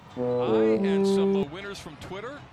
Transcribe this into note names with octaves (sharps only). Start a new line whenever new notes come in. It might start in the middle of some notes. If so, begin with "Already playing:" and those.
B2
A2
G3